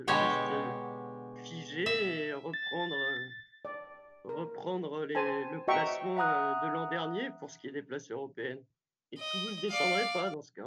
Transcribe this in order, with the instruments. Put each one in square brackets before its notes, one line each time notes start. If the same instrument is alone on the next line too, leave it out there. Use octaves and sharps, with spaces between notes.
[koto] B2 D3 G#3 G4 C#5 G5
E5
[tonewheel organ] A6
[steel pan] D5
A#4
C5 G#5 A5
F#4 D#5 E5 G5 A#5 C#6
[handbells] E5 F#5 A#5 D#6 F#6
[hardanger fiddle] D#5
D5 F5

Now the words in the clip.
Juste euh, figer et reprendre, euh, reprendre les, le classement euh, de l'an dernier pour ce qui est des places européennes. Et Toulouse descendrait pas dans ce cas.